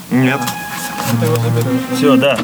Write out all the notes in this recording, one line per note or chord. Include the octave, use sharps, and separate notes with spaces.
G#5
A#2
C4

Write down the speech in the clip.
Нет. Ну, ты его заберешь, да. Все, да.